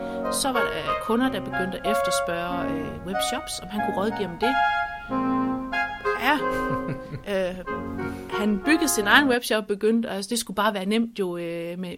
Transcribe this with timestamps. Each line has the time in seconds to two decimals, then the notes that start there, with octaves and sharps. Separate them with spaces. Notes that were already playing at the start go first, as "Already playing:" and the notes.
Already playing: D#3 F#3 A#3 C#4
0.23 C5 D#5
0.55 A#4 C#5
0.88 C5 D#5
1.19 C3 F#3 C4
1.52 F5 G#5
1.84 C#5 F5
2.49 F#2 D#3 A#3 C#4
3.14 D#5 F#5
3.78 A#2 G#3 C#4 F5 G#5
4.10 F#5 A#5
4.43 F5 G#5
5.08 A#2 F3 G#3 C4
5.72 F5 G#5
6.04 G#4 C5
6.37 D#3 F#3 C4 G#4 C5
7.66 F#2 F3 A#3 C#4 G#4 C5
7.99 F#4 A#4
8.31 F#4 A#4
8.63 F4 G#4
8.95 A#2 G#3 C#4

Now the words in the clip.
Så var der kunder, der begyndte at efterspørge øh, webshops, om han kunne rådgive om det. Ja, øh, han byggede sin egen webshop, begyndte, altså det skulle bare være nemt jo øh, med,